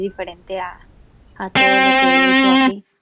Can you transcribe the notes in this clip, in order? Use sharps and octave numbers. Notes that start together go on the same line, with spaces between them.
C4